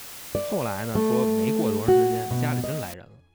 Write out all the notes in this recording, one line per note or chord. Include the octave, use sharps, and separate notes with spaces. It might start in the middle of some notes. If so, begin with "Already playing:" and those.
D5
A3
F#4
B2
D#5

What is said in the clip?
后来呢，说没过多长时间，家里真来人了。